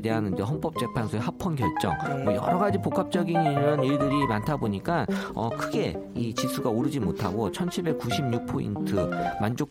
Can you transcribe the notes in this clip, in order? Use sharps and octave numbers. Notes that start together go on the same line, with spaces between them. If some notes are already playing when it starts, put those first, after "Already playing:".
Already playing: G#2
D#3
B3
D#2
G#2 C6
D#3
B2
B2
D#3 B5
G#5
D#3
G5
B3 F5
B3 D#5
B3 F5
G#2
D4
G3
D4 G5
F5
B2 D5
D5
D#3 C5
D5
G1 D#5
C6
G1 B5
G1
G2
G1
G3
G#1
D3 D#5
D3
G3
B2
C4 D5
G#3
D#3
G3
G#3
F3
F4
B3
G2 F5
B3
G1
D#3
C4 D#5
F5
B1
G5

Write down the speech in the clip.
대한 이제 헌법재판소의 합헌 결정 네. 뭐 여러 가지 복합적인 이런 일들이 많다 보니까 어, 크게 이 지수가 오르지 못하고 1796 포인트 음. 만족